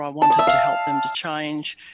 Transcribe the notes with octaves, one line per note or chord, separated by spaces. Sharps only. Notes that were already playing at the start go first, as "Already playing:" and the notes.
A5
D#6
E5
F5